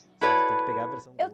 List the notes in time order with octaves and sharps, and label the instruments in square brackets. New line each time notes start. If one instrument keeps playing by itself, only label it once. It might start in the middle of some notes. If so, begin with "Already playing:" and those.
[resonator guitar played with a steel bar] E4 F#4 A4 B4 C#5 D5